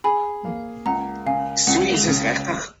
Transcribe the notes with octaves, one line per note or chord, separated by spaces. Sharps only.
G#4 G#5 B5
A#3
C#2 F#5 A#5
C#3 F5 G#5
C#2 F#5
C#3